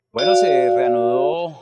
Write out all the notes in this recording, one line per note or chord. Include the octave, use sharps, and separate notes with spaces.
F#4 D5 F5